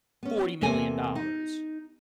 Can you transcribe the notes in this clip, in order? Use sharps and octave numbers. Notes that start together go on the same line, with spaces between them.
B3 C#4
E2 C3 A#3 A4 G#5
D#4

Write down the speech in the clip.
forty million dollars